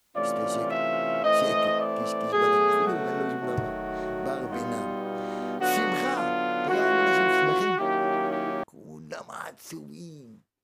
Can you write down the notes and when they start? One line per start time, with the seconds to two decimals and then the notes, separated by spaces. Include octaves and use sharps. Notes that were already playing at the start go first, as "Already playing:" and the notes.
0.15 C3 E3 A3 C#4 F4 D5
0.70 E5
1.23 E3 A3 C4 D#5
1.78 D5
2.32 B2 F#3 A3 G#4
2.88 F#4
3.41 D#3 F#3 A3
4.51 B2 G3 B3 D#4 F4
5.05 F4
5.59 D3 F#3 B3 D4 F4 F#4
6.14 F4
6.68 E3 A3 C#4 F4 F#4
7.77 D#3 F#3 A#3 C#4 E4 G4
8.31 G4